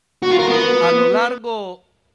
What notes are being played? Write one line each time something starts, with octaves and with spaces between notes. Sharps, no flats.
F#4
F4
A#4
B3